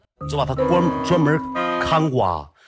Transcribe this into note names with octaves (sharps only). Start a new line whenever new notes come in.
D#2 D3 D#6
F#2 D#3 C4 B4 C5 B5 E6
F3 D#5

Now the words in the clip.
你知道吧？他关专门看瓜，